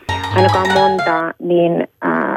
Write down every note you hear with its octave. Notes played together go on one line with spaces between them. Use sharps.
F#2 A#5
A#5
G#2
G#5
B5
F#2 A#5
A#5
F#5
D3 G#5
F5